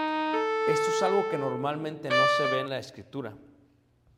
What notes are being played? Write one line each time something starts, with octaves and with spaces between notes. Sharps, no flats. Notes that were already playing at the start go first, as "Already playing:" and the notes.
Already playing: D#4
A4
D5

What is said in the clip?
Esto es algo que normalmente no se ve en la escritura.